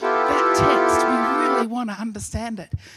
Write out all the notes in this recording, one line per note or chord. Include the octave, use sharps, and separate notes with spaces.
B3 E4 F4 G4 A4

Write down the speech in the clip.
that text. We really want to understand it